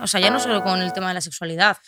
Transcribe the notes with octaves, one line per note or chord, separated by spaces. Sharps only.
A2 B3 F#5